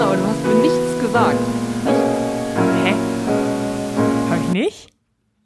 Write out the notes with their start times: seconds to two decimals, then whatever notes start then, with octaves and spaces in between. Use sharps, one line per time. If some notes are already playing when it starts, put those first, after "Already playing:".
Already playing: C#3 E3 A#3 E4
0.44 E3 B3 F#4 B4
1.15 A#2 G#3 B3
1.85 B2 A#3 C#4 G#4 C#5
2.56 A#2 F#3 C#4 E4 A#4
3.27 B2 G#3 C#4
3.97 A#2 G#3 C#4